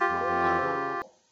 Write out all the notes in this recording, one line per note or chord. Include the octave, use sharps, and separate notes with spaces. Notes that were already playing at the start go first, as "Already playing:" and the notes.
Already playing: F4 G4
F2
F2
E3
C#3